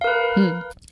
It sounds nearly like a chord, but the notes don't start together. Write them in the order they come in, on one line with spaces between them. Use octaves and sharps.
F5 A#4 B4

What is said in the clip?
Hmm.